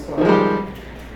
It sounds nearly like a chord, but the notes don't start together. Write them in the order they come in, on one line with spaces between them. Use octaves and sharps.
D#3 F3 G#3 G3 G4